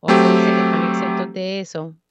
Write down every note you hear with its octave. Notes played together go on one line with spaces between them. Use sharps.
F#3 A3 C4 G4